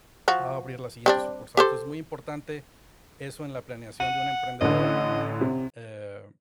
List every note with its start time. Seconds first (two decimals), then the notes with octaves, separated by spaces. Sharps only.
0.28 F3 F#4
1.06 G3 C4 D4
1.57 G4 A4 C5
4.00 F#5 D#7
4.61 A1 D3 D#5
5.41 C3